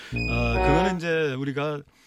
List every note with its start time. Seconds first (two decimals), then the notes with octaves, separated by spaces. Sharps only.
0.12 A#1 D#7
0.54 D#2 F#3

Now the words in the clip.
아 그거는 이제 우리가